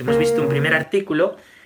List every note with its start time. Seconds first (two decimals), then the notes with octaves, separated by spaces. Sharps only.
0.07 C#2 A#3
0.42 C#3